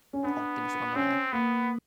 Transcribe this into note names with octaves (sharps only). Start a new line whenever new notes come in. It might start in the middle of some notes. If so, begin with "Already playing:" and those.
C#4
B3 D4
C4 C#4
A#3 B3